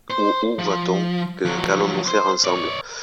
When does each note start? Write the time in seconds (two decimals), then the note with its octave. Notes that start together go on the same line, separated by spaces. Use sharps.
0.10 C5
0.59 F3
1.45 F3 F#3
2.08 C5
2.45 C#5 D5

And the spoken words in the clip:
Où, où va-t-on? Qu'allons-nous faire ensemble?